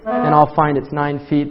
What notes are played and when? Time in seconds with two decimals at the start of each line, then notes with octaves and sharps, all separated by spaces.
0.06 A3
0.10 B3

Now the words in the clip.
and I'll find it's nine feet.